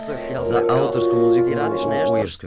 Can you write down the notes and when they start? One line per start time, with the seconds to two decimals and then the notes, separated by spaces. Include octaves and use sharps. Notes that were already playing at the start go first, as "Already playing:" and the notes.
Already playing: A3 D#4
0.10 D#3 F#3 C4
0.36 A#2 A#4
0.50 A#4
0.60 F#3 A4
0.87 A#2 F#4
1.11 F3
1.37 A#2 F4
1.62 F#3 C#4
1.88 F#2